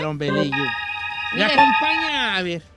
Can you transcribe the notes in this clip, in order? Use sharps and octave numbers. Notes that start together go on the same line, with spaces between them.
G3 C5
G#5 A#5 D#6
A5